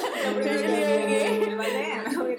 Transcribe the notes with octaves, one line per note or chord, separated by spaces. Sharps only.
G#3 A4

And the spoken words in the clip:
que llegué, Me vale.